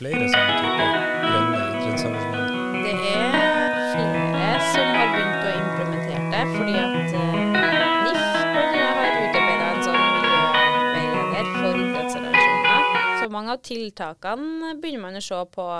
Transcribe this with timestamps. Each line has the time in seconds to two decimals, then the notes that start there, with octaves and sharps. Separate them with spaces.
0.14 B3
0.34 B3 D#5 F#5
0.49 B3 E4 G#4
0.64 F#4 A#4
0.74 E3
0.79 E4 G#4
0.93 B3 D#4 F#4
1.14 E3
1.23 E4
1.34 B3
1.54 F#3 E4
1.74 B3
1.93 D#3
2.14 B3
2.34 B3
2.54 F#3
2.74 F#3
2.94 F#3
3.14 B3
3.34 B3 D#4
3.54 B3
3.73 B3
3.94 E3
4.15 E3
4.34 C#4
4.54 E3 E4
4.74 C#4 D#4 F#4
4.94 E3 E4 G#4
5.14 E3 D#4 F#4
5.33 C#4
5.55 E3
5.74 E3
5.93 E3
6.14 E3
6.34 E3
6.54 G#3
6.74 B3
6.94 E3
7.14 E3
7.34 G#3
7.54 E3 F#4
7.63 E4
7.72 B3 D#4
7.81 E4
7.94 B3
8.14 G#3 D#4
8.34 E3 E4
8.54 B3 D#4
8.74 B3 D#4 F#4
8.94 B3
9.04 E4 G#4
9.14 D#3
9.34 G#3 F#4 A#4
9.54 B3
9.74 B3
9.94 G#3 A#4 C#5
10.15 B3
10.24 A#4 C#5
10.34 D#3
10.54 B3 B4 D#5
10.75 B3
10.94 D#3
11.14 F#3
11.34 F#3
11.54 B3
11.75 B3
11.94 B3
12.15 B3
12.34 F#3 G#4 B4
12.54 F#3
12.64 G#4 B4
12.75 F#3
12.95 F#3 F#4 A#4